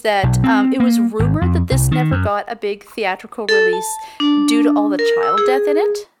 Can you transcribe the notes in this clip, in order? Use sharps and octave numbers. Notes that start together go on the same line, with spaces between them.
B1
C4
A#3
G#1
F2
C2
D#3
F#2
A4
A5
D4
A#4
E6
G#4